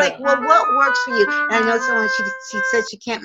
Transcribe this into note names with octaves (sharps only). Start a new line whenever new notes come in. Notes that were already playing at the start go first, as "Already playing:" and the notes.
B3
A4
D#6
B4
C5
D4
B3
C5
C5